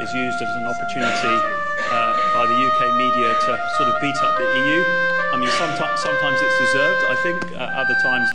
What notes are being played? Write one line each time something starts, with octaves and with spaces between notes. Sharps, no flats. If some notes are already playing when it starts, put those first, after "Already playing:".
Already playing: F5
F5
D#5
D5
D5
D#5
F5
D#5
F5
D#5
C5
D5
D5
F5
D5
C5
G5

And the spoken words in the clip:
is used as an opportunity uh, by the UK media to sort of beat up the EU. I mean, sometimes, sometimes it's deserved, I think, uh, other times